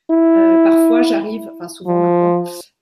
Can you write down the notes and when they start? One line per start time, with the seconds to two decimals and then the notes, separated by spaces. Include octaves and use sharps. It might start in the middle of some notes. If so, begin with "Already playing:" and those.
0.11 E4
1.87 F3